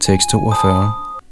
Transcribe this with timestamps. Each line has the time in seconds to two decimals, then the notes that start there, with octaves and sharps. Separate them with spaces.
0.06 G#5
0.52 C5 A5 B5 D#6